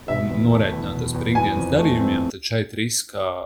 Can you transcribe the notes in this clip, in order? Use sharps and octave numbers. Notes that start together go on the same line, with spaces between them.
B2 E5
E2
A3
E2
B2
E2
E3 G#5
F2
A3
C4